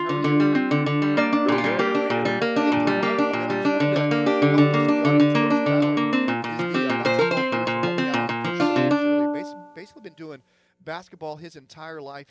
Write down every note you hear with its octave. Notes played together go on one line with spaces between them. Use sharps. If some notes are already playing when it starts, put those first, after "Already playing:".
Already playing: F4
D3
D3
G3
C4
D3
D3
G3
A#3 D5
D4
A#2 G4
F4
G3
A#3 G4
D4
A#2
G3
A#3
D4
A#2
G3
A#3 G4
D4
A#2
G3
D4
D3
D3
A#3
D4 G4
D3
D3
A#3
D4
D3
D3
A#3
D4
D3
D3
A#3
C4
A#2
A#2
F3
C4 G4
A#2
A#2 C5
F3 A#4
C5
C4
A#2
A#2
F3
C4
A#2
A#2
F3
D4 F4
C3
D4